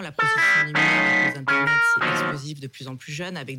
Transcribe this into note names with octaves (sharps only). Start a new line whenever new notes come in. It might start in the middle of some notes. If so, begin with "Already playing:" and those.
A4
G3 E4
F#3 A3 B3 C#4 D#4 F4
C#3 C#4
A#4
D#2 B2 F3 F#3